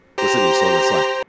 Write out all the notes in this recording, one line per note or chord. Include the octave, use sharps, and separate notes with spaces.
G4 C5 A#5